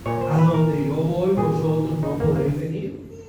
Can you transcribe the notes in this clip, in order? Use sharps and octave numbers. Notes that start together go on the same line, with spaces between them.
A#2 C#5
C5
B4
A#4
A#2 G#4
D#4
A#3
A#3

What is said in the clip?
A donde yo voy, vosotros no podéis venir.